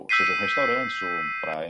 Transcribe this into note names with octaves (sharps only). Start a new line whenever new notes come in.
E6 G6 B6 C7 D#7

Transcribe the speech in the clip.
sejam restaurantes ou para